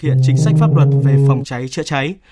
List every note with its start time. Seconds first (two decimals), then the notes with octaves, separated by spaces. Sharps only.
0.06 C3
0.38 D#3
0.71 C#3
1.02 C#3